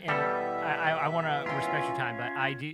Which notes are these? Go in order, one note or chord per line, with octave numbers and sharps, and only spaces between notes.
B2 E3 G3 B3 A4 E5
C#4 F4 A#4 G5